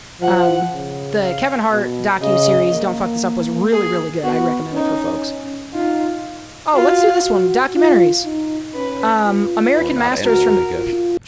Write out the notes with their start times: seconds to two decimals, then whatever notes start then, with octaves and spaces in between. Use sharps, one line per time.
0.21 F3 F#5
0.72 C#3
1.22 F5
1.72 B2
2.22 C#3 D#5
2.72 A#3
3.73 G#4
4.23 B3 F#4
4.73 C#4 D#4
5.73 D#4 F4
6.74 F4 F#4
7.25 F#4
7.75 F4
8.25 D#4
8.75 C#4 B4
9.25 F4
9.75 B4
10.25 F#4 A#4
10.75 F4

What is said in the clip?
um, the Kevin Hart docu series "Don't Fuck This Up" was really, really good. I'd recommend it for folks. Oh, let's do this one. Documentaries. Um, American Not Masters from animated,